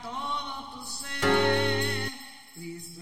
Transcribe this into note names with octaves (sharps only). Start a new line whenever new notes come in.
G#2 F#3 C#4 G#4 F5 A5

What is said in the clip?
todo tu ser. Cristo